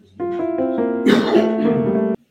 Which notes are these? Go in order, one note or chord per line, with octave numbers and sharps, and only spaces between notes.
F4
E4
C4
A#3
A3
A#3
G3
A3